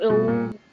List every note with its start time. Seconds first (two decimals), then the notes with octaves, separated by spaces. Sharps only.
0.10 B2 G3 C4 F4 G#4
0.28 A#2